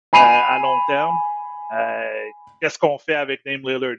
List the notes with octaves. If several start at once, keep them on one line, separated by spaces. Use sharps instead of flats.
G#5 B5 C7 D#7 F7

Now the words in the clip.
euh, à long terme. Euh, qu'est-ce qu'on fait avec Dame Lillard?